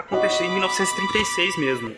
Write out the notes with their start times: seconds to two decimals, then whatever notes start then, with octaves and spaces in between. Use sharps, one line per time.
0.12 F#4 D#5 B5 D6